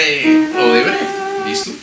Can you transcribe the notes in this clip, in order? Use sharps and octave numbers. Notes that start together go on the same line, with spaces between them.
D#4
F#4
G4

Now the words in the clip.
eh, Odebrecht, ¿listo?